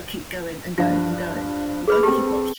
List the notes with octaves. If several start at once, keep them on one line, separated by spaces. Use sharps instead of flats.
G2 F3 F4 F5
G#4 B4 B5
C4 G4 A4